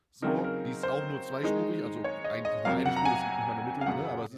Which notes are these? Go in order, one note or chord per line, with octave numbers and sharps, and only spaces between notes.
C#3 F#3 C4 D#4 A#4
A#4
C5
D#3 G#3 D#4
C#5
D#5
D#5
F2 C3 F#3 A#3 F5
F#5
A#5
G#5
F5
F#2 C#3 F#3 F#5